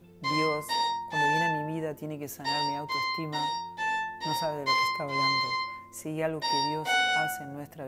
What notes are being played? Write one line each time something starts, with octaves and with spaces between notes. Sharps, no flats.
C6
A#5
A5
A#5
C6
A#5
A5
A#5
C6
C6
A#5
F#5